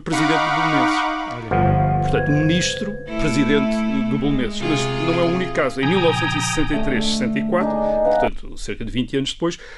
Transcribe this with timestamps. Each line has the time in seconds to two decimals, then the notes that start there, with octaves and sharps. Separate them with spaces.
0.11 D#4 F5 F#5 B5 C#6 D6
1.51 G1 F3 F#5
2.17 B4 C5 G#6
3.07 A3 E4
4.22 G#3
4.60 C3 F4 G#4
5.83 A#2 C#3 F3 G5 G#5 A#5 D#6
6.74 D3 A3
7.61 D4 D#4 G#4
8.04 B4 F5 F#5 A#5